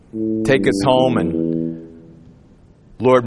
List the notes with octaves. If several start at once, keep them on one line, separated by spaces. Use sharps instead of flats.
A2
G2
E2
E2